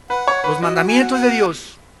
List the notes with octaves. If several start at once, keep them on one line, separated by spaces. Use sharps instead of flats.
B4 F#5
C#5
B4
F#4 D#5
F#5
G#5
F#5
F#5